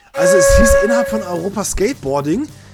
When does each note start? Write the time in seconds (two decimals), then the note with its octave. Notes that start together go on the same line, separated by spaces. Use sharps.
0.15 C#5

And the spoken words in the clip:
Also es hieß innerhalb von Europa Skateboarding.